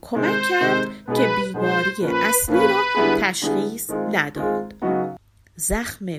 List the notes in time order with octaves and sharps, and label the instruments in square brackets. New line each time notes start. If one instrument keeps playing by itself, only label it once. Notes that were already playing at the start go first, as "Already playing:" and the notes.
[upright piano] C3 D#3 G#3 C4 [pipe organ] C5
[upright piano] C3 D#3 G#3 C4
[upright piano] B2 G#3 B3 D#4 G#4 [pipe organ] B4
[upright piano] B2 G#3 B3 D#4 G#4 [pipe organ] C5
[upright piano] A#2 F3 A#3 C#4 [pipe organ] B4
[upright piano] A#2 F3 A#3 C#4 [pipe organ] B4
[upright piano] D3 G3 B3 E4 G#4
D3 G3 B3 E4 G#4
D#3 G#3 C4 F4 G#4
D#3 G#3 C4 F4 G#4
C#3 F#3 B3 D#4 F#4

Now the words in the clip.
کمک کرد که بیماری اصلی را تشخیص نداد. زخم